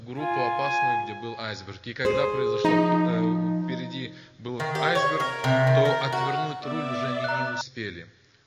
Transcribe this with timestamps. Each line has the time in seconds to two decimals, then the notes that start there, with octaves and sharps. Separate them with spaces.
0.18 F4 G#5
0.60 G#5
2.05 G#4 C5
2.65 F3 D#4
4.60 D#3
4.75 G4
4.95 C#5
5.20 A#4
5.44 C3
5.67 D#3
5.85 A#4
6.13 F#4
6.62 B3 D5 E5
7.24 A#5 F#6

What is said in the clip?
группу опасную, где был айсберг. И когда произошло, э, впереди был айсберг, то отвернуть руль уже они не успели.